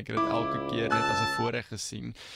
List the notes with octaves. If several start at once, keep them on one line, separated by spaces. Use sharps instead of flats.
C#2 E4 D6
A5 E6 F#6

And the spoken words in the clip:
ek het dit elke keer net as 'n voorreg gesien.